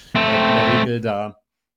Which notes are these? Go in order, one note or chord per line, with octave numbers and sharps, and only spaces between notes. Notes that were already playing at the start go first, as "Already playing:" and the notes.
A3 C4